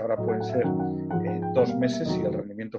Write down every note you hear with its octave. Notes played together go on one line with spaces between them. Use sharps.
A2 F#3 A3 D#5
F#5
F#5
E5
F5
F#2 D#3 F#3 F#5
F#5
G#2 F3 G#3 F#5
F#5
G5
B2 G3 A#3 F#5
F5
E5
E5
F2 C3 D#3 F#3 A3 D#5